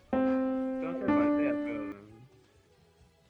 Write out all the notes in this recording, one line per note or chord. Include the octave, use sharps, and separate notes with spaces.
C4
D4